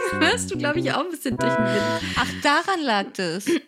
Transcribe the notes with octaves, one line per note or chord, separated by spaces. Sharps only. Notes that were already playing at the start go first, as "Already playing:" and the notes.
Already playing: F#4 C5 F#5
G2
F#2
B2
C3
B2
C3 E4 B4 E5
B2
A2
F#2
E2
F#2